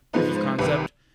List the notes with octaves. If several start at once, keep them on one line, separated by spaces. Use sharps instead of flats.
G#2 F3 G#3 B3 D#4 B4
C5
C2 C3 D#3 B4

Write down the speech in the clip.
proof of concept.